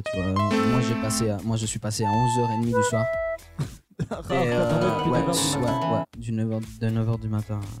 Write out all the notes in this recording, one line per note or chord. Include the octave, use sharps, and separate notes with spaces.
D#5
E5 C6
A3 C4 A4
A5
B4
E5
D5
D4
D#3
B3
F#5
C#3
G#2
A4
E4
E3